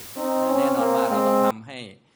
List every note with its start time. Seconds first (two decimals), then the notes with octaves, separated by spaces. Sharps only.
0.16 C4 D#4
0.47 C#4
0.77 A#3 C4
1.08 G#3 C4